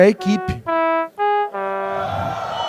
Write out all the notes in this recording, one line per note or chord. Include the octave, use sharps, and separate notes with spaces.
F#4
E4
G#4
G3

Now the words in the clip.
É a equipe.